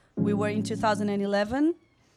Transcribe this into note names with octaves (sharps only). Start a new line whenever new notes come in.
A2 D#3 F3 G#3 C#4